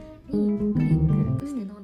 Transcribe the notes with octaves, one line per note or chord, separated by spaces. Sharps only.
G#3
G#3
D#3 B3
D2 D#3 E3
D3 G3 A3
A2 C3